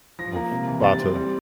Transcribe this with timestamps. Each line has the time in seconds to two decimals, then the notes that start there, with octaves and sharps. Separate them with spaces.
0.19 F3 A#6
0.36 A#3
0.51 C3
0.67 E3
0.83 G3 A6
1.00 C4
1.15 G3